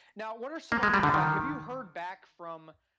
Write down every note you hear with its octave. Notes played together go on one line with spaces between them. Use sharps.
A#3
G#3
G3
D3
D#3